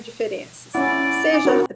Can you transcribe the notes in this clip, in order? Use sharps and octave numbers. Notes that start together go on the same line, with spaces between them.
C#4 E4 D5 F#5
D#4 G#5 D6
D4 F#4 A#4 C#5 B5